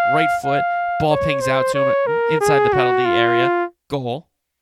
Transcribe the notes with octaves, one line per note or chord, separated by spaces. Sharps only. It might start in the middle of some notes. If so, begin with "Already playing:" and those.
Already playing: F5
F5
C#5
C5
C#5
A#4
G#4
F#4
F4